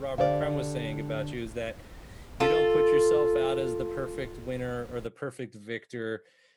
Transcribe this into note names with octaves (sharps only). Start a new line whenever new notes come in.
D3 G4 C5 D5 F5
F4 A4